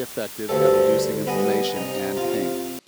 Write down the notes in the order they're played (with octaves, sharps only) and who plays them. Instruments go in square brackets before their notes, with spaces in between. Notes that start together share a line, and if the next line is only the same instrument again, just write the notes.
[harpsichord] D2 G2 A4 [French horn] C5
[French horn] G3 [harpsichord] B3 D#5 G#5
[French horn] C3 [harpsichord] D#4
[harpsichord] F4